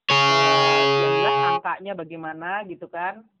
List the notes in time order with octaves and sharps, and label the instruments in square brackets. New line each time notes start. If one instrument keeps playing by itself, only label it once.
[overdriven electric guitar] G#4 C#5